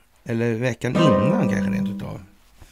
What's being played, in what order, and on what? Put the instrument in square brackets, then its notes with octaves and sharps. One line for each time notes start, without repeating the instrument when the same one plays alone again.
[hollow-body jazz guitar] G3 D#4 B4 C5